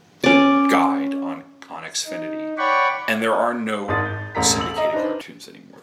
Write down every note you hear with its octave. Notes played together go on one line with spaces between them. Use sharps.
C#4 D5
D#4
C#5 D5 F#5 G5 B5 C#6
G#1 G#2 A5 D#6 A6
G6
E1 A1 A4 A#5 B6
E6 F#7
D#5 A#5
D4 D#4 B4 C5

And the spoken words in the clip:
the guide on on Xfinity, and there are no syndicated cartoons anymore.